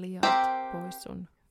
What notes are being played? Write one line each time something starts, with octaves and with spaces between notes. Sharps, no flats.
C4 G4 A#4 C5 E5